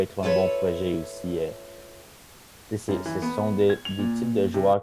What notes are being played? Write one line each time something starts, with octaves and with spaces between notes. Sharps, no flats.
F4 A4 B4 C#5 E5
F#2
E3
B3
G#6
F7
A#2
C3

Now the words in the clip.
être un bon projet aussi. Euh. ce sont des, types de joueurs